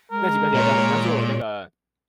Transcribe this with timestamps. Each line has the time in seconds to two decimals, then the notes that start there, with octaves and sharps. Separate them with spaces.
0.11 G#3 A#4
0.54 A#2 C#5 D7